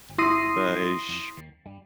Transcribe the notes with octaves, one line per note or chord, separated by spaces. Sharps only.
E4 C6 D#6 A#6 C7 D#7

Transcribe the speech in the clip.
Mas